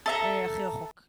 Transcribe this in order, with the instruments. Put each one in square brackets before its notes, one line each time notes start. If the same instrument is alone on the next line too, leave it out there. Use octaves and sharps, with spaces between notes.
[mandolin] A4 E5 A#5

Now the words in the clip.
אה, הכי רחוק.